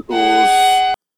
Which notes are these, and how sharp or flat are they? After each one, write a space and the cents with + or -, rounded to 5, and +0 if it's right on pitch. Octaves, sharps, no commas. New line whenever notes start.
G#4 -20 F#5 +20